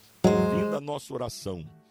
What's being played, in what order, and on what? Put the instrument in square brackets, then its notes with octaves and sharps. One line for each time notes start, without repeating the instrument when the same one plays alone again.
[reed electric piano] E2 G#2 F#3 [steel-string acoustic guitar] G#3 C5